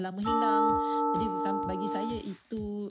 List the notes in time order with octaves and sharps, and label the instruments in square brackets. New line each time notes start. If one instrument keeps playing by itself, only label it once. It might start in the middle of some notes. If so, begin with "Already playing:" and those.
[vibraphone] D4 A#4 A5 E6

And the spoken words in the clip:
lama hilang. Jadi bagi saya itu